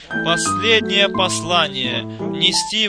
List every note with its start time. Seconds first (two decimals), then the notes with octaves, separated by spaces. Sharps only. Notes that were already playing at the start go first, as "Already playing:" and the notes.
0.11 E3 A3 G6
0.28 G6
0.46 G2 D#6
0.80 F#3 A3
1.14 A2 C6
1.50 G3
1.84 A2
2.19 E3 G3
2.53 A5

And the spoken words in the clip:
последнее послание нести